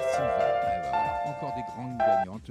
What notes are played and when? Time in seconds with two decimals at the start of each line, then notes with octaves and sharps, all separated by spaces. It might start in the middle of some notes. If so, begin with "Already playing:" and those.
Already playing: G4 A#4 C5 E5
0.13 D5 F5
0.40 D5 F5
0.93 F5 A5
2.00 E5 G5